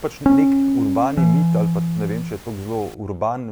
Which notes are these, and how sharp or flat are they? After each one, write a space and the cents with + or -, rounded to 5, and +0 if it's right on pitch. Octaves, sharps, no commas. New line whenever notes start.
C#4 -20
E3 +35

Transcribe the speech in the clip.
pač nek urbani mit, ali pa tudi ne vem, če je to zelo urban